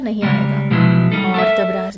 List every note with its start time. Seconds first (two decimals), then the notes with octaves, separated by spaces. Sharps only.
0.22 C#3 G3 G#3 A#3
0.71 B2 F3 F#3 G#3 E4
1.12 G3 A#3 D#4 A4
1.34 A4 A#4 E5